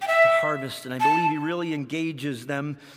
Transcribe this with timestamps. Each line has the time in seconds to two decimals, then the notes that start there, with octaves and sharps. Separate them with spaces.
0.02 G5
0.08 E5
1.00 A5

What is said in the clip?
to harvest. And I believe he really engages them.